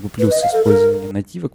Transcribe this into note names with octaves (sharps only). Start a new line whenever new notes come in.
B4
D#5
F5
A4
A#4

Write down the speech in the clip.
бы плюсы использования нативок